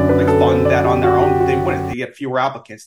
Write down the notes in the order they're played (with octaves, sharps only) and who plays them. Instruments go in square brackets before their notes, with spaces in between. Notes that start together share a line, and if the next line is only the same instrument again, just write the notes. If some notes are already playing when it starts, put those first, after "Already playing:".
Already playing: [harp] F#2 D3 F#3 B3 D4 [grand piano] D5
[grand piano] B4
A4
C5
D5
G4
F#4
G4
F#4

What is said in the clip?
like fund that on their own, they wouldn't. They get fewer applicants.